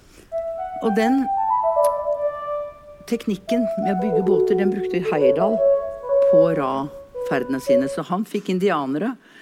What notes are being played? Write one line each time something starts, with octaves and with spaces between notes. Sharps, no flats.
E5
F#5
G5
G5
A5
B5
E5
D5
D5
D5
E5
E5
F#5
B4
A4
F#4
F#4
F#4
F#4
A4
B4
C#5
E5
C#5
B4
C#5
B4
C#5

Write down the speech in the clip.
Og den teknikken med å bygge båter, den brukte Heyerdahl på Ra-ferdene sine. Så han fikk indianere,